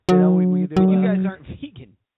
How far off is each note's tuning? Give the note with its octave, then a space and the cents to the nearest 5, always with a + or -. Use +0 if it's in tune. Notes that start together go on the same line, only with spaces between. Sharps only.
F#3 -25
F#3 +30